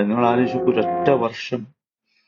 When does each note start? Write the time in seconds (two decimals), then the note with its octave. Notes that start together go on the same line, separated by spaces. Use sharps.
0.15 F#2 F3 G#3 C4 F#4
0.47 F#4
0.79 F4